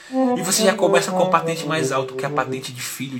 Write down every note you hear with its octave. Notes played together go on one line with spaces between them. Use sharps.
C4
B3
A3
A3
G3
F#3
E3
D3
C3
C3
C3
D3
C3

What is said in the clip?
E você já começa com a patente mais alta, que é a patente de filho